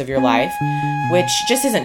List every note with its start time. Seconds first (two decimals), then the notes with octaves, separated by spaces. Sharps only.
0.17 C4 G#5
0.61 D3
0.83 D3
1.04 B2